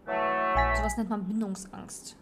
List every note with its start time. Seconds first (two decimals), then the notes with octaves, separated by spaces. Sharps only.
0.07 E3 F#3 A3
0.55 A#1 G#5 B6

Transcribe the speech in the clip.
Sowas nennt man Bindungsangst.